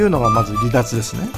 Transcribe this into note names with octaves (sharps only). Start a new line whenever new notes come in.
D6
D#6
D6